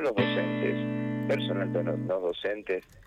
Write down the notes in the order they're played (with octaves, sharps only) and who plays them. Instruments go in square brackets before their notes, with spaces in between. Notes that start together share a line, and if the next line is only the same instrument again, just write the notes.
[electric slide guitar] B2 A3 D4